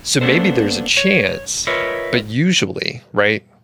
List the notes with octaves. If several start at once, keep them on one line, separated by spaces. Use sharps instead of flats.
A#3 B3 C#4 D4 A4 C5
C#5
F4 A#4 B4 C#5 D#5 E5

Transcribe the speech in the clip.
So maybe there's a chance, but usually, right?